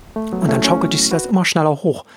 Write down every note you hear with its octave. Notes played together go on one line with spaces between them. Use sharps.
A3
F#3 B3
E4
A3 C#4
C#4 F#4
F#4 B4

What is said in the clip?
Und dann schaukelt sich das immer schneller hoch.